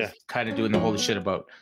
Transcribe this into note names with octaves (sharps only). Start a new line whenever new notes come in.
F2 C#4
F2 G#3 D#4 C#5
B3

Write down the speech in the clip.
Yeah. kind of doing the holy shit about